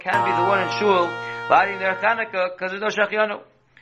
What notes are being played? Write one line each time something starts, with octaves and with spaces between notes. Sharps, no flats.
A#2 A#4 A#5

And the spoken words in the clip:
can be the one in shul lighting their Chanukah because there's no shechianu.